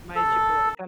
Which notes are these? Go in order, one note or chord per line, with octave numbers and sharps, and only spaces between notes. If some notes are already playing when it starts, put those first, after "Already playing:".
A4